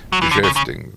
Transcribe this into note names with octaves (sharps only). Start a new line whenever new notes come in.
F#3
E3
D3
C#3
C#3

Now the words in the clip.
beschäftigen.